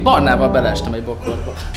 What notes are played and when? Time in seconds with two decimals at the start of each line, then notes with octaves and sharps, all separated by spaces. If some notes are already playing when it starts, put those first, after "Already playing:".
Already playing: E3 G3 B3 D4 G4
0.09 F#3
0.27 A#3
0.32 E3 G3
0.55 C#3
0.67 E3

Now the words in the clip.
Barnával beleestem egy bokorba.